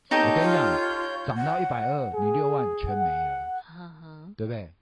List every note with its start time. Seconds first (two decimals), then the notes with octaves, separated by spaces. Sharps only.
0.11 D#4 G4 A4 C#5 G6
0.41 F4
1.37 F#5
2.14 G#4
2.89 F#5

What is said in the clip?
我跟你讲，涨到一百二，你六万全没了，哈哈，对不对？